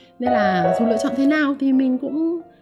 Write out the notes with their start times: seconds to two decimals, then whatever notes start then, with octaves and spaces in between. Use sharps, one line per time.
0.26 D#5 F#5
0.64 C#5 E5